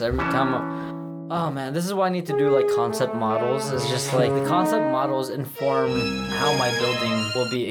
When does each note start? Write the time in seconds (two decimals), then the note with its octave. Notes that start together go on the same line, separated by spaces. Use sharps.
0.18 E3 C#4 A5
2.29 G#4
2.87 A3
3.28 A3
3.63 C#3
4.06 C#3
4.45 D#4
5.55 A#4 E5
5.85 C2 G#5 E6
6.28 B2 A#4 G#5 G#6
6.80 D#5 C6 E6
7.15 F6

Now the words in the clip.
Every time I, Oh man, this is why I need to do like concept models. It's just like the concept models inform how my building will be